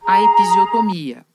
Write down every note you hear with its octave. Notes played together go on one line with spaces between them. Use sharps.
G#4 A#5